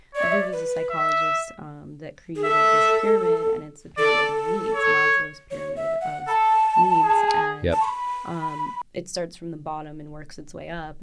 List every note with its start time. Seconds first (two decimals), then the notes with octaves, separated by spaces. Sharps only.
0.15 C#5 D5
0.23 E5
0.32 D5
0.53 B4
0.91 E5
2.35 G#4
2.44 A4 E5
3.98 A4 D5
4.75 C#5
5.51 C#5
5.76 E5
6.01 F#5
6.27 A4 B5
6.31 A5
7.03 G#4
7.72 A5
7.81 C#6
7.84 B5